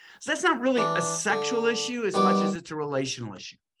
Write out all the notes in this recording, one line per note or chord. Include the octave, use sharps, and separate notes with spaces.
E3 D4
D3
D#3 G3 B3 D6